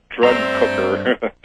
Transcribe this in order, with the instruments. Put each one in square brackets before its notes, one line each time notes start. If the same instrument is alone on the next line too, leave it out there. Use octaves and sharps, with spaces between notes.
[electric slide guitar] G2 D5 [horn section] A3 C4 [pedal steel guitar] A#5 C6 E6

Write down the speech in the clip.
drug cooker.